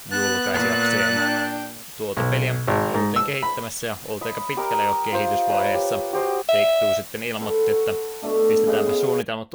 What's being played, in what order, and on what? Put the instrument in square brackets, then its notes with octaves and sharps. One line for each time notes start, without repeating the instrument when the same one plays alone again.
[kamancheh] B3 [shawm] A5 [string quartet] F#6
[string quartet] A#2 F#6 [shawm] A5
[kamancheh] D4 G5
[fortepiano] B1
G#1
G#2
E6
B5
[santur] D#5 B5
G4 A#4 D#5
F4 C5
B4 C#5
G4
F#4 G4 C5 D#5
[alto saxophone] E5
[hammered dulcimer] A4 B4 C5 F#5
C#6
B2 A3 D4
C#3 G#4 C5 D#5
B3 F5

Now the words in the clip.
julkaisijakseen. Tuota peliä oltiin kehittämässä ja oltiin aika pitkällä jo kehitysvaiheessa, Take-Two sitten ilmoitti, että pistetäänpä suunnitelmat